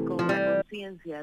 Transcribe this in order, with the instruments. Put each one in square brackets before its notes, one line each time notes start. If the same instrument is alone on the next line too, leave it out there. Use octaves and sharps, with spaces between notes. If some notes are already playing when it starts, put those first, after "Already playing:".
Already playing: [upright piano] C3 E3 A3
[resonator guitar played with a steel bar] F3
G3